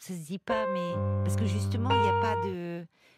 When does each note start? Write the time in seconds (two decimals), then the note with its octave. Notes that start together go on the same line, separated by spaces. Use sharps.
0.50 C5
0.90 G2
1.90 A#4 F7